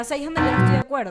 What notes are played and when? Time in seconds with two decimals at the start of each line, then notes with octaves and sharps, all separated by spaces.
0.37 B1
0.57 A#2 F#3